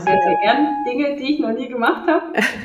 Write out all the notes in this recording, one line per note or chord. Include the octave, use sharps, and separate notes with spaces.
G#5